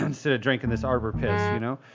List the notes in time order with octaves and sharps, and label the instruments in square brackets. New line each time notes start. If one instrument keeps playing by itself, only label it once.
[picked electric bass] D#1 A3
G#1 D#3 A#3
[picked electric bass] G2 F3 [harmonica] G#3